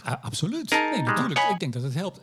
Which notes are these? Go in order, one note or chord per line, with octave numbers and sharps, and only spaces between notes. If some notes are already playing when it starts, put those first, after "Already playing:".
D#4 G#4 A#4 A5
G3 G#3
C#5 D#5 F#5 G#5 B5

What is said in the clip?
Ja, absoluut. Nee, natuurlijk. Ik denk dat het helpt.